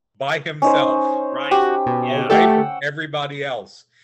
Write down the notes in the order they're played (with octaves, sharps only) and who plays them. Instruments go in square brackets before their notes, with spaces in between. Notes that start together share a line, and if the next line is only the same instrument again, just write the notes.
[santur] C#4 D#4 C5
[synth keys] F#4 [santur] G4
[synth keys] B2
[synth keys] A3 G4 A4 [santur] F#5 G5 E6